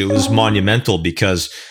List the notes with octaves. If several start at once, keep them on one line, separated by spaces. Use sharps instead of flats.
C#5
C4
C#4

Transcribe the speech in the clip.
It was monumental because